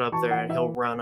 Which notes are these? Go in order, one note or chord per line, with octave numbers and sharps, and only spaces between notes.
E3 A5 C#6
E3 F#5
E3 E5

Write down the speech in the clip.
up there and he'll run